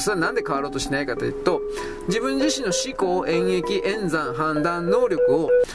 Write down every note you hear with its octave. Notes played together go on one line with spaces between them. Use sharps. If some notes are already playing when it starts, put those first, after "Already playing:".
Already playing: C#4
G#4
C#4
C#4
G#4
G#4
F4
G#4
C5
C5
C#4
A#4
F4
C#4
A#4
D5
B4
B4
B4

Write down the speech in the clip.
それはなんで変わろうとしていないかというと、自分自身の思考、演劇、演算、判断、能力を